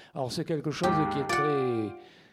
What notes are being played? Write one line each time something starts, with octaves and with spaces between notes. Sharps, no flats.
D#2 G#2 G#3 G4
F4 D5 F#5 G5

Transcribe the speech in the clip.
Alors c'est quelque chose qui est très,